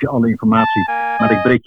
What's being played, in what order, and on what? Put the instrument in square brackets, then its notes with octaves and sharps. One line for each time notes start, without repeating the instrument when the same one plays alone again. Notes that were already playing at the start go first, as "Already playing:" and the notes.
[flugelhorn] A5
[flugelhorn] A#3 [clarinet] G#5
[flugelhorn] D#5